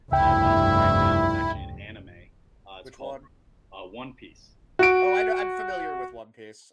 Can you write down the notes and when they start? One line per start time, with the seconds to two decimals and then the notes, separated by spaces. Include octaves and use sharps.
0.12 F1 C#2 G2 E4 E5 G5
4.79 F#4 D7